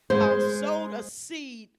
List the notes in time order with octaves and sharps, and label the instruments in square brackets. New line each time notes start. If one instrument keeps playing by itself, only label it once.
[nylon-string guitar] G#3 C5